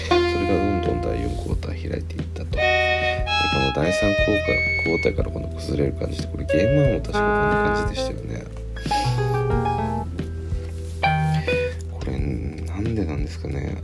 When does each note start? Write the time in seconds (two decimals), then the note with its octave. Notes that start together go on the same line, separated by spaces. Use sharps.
0.11 F4
2.58 F#4 D#5
3.27 G#5 E6
3.84 D#5
4.47 C#7
6.49 C#5
7.14 G#3
7.97 C4
8.76 G#6
8.91 G#5
9.04 B2
9.18 G#4
9.34 G4
9.50 A#3
9.65 G#5
9.78 A3
11.04 D#3 G5
11.48 B4